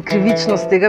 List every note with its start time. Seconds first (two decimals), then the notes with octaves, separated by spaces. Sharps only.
0.10 E3
0.29 E3
0.49 F3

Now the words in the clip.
krivičnost tega